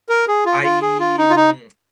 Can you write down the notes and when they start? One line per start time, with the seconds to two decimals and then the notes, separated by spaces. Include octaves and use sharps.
0.09 A#4
0.28 G#4
0.46 F4
0.63 F4
0.82 G#4
1.00 F4
1.18 D#4
1.30 F4
1.36 D#4